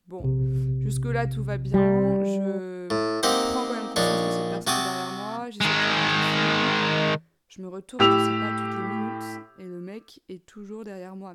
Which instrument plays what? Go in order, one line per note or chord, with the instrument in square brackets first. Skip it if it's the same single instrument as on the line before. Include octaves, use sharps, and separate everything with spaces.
[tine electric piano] A#1 C3
[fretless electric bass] G3
[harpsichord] A2
A#3 C4 D#4 G4 C5 F#5
A#1 D4 D#4 C#5
C3 F#4 G5 A5 D6 D#6
[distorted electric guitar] D#3 G#3
[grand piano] A2 G4 E6 F7